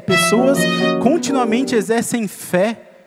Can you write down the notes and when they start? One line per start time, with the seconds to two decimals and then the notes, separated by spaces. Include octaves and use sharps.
0.11 F3 E5
0.34 A#3 C#4 F#4
0.57 F3 D#5
0.79 A#3 C#4 F#4
1.03 B3
1.27 D4 G4 A#4
1.50 B3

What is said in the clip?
Pessoas continuamente exercem fé